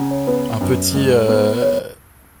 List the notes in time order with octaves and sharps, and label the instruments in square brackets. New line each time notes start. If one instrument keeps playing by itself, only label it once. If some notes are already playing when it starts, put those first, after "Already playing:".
Already playing: [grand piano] C#3 [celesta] F#5 A#5
[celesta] C#5
[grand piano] B3 [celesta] B4
[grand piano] F#2
G#3
B3
[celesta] C#5